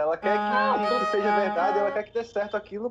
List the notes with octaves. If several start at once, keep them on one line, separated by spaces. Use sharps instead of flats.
G#3
D#5
G#3
C#4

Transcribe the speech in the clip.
Ela quer que, Não, que, tu- que seja verdade, ela quer que dê certo aquilo